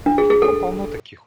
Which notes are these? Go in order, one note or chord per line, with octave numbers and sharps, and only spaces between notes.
D4
G#4
G#4
A4